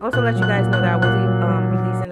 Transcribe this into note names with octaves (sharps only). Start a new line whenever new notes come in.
A#2 F#6
F#3
F#6
A#2
F#6
F#3
A#2 F#6
F#3
F#3
F#3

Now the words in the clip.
also let you guys know that I will be um, releasing